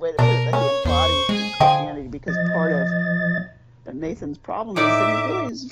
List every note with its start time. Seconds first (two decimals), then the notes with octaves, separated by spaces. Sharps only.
0.19 B2 D4 A#4
0.53 C#4 C#5
0.85 E2 C5 C#6
1.29 G#3 G#4 G#5
1.60 D3 F3 D#5 G5
2.28 F3 D#5 A6
4.76 A2 D#4 D5 E5 D6